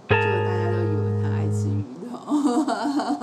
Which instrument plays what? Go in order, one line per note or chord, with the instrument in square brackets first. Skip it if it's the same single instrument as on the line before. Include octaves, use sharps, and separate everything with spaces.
[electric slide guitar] G#2 G#4 A#4 G#5 A5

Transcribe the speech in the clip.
结果大家都以为他爱吃鱼头。”